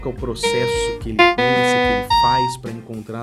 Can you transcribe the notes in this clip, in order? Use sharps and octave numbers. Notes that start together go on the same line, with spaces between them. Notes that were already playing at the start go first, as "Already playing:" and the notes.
A#4
F4
B3
A#5